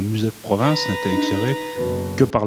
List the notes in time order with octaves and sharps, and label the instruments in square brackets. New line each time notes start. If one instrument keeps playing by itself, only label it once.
[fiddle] B4 A#5
[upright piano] D#4
F#1 B2 B4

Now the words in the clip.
musées de province n'étaient éclairés que par